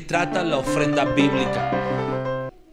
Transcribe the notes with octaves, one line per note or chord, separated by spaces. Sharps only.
D3 G5
A3
C4
D3 C5
D5
D3
D5
D3 C5
G3 A4
C2 C5
D5
C2 F5
G3 C5
C3 C5
A4
C3 C5
C5